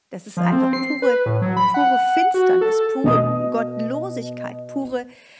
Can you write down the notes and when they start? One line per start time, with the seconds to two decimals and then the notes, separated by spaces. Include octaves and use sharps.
0.37 F3
0.52 C4
0.73 C7
1.02 B4
1.26 A2
1.42 F#3
1.57 B5
1.74 F#5
2.34 F#4
2.61 A4
3.04 B2 D#5 D#6